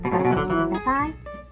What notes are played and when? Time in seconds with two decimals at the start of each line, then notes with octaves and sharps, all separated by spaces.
0.05 B2
0.11 A2 F#3
0.19 C#3
0.25 B2
0.30 E3 F#3
0.37 D3
0.50 E3 E4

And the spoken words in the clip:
また明日も聞いてください。